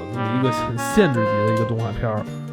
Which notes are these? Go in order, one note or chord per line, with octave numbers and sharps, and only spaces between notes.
G3
D#4
C#4
C5